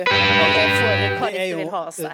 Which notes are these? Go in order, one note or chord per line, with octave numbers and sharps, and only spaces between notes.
G4 B4